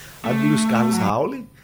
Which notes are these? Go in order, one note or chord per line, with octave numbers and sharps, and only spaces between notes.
A3
F#3